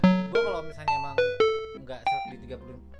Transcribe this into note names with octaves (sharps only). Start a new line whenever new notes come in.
F#3
A#4
A5
B4
A4
G5